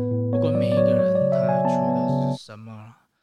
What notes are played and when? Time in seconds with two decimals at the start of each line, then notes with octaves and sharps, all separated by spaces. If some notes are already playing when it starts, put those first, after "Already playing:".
Already playing: A2 B3 B4
0.11 A2
0.33 B3 C#5
0.55 F#3 D5
0.72 D5
0.77 F#3 C#5
0.99 F#3 C#5
1.15 D5
1.21 C#3
1.32 E5
1.43 F#3
1.49 G#5
1.65 B3 A5
1.87 B3
2.09 C#3